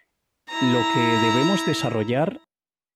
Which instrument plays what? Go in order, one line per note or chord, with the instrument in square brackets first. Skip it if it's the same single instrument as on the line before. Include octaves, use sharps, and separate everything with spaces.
[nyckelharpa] E4 A#5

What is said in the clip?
lo que debemos desarrollar